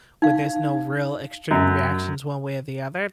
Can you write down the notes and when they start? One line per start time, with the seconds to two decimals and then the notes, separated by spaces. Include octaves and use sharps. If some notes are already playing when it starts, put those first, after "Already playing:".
0.22 D#4 F5
1.51 F#2